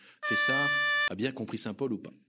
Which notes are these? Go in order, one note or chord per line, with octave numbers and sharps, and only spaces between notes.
D5